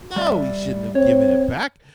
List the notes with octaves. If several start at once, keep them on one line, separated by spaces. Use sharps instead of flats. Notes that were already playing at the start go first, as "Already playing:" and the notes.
G3 D5 E5
C4 C#5